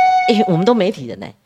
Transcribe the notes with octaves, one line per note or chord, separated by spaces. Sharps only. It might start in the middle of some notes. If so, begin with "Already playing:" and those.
Already playing: F#5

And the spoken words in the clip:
诶，我们都媒体人呢？